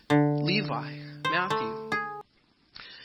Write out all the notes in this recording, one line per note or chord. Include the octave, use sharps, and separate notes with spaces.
D3
C5
A3
G#4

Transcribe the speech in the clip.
Levi, Matthew.